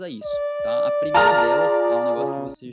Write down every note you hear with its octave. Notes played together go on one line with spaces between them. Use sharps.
D5
F4 G#4 A5 A#5 F6
C#3